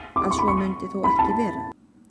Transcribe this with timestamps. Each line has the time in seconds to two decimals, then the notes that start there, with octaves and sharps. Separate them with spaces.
0.16 D6
0.31 C#6
0.39 B5
0.48 C#6
1.04 B5
1.19 A5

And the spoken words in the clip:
að svo myndi þó ekki vera